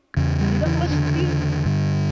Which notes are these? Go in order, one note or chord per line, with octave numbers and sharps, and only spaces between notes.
E2 C#3
G3
E3
D3
G2 D3